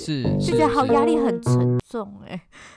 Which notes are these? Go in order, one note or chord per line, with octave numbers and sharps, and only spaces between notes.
G1
A#4
A#3
B2